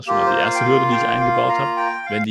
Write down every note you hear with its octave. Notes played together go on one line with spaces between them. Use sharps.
A#3 F4 G4
C5
F5
G5
F5
G5
F5
A#5
G5
F5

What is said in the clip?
ist schon mal die erste Hürde, die ich eingebaut habe. Wenn die